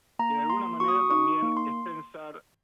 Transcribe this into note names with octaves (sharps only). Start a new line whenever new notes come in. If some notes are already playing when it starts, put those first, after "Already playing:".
A#3 A#5
A#3 C6
F#4 C#6
D#6
C#6
D#4 C#6
A#3
C6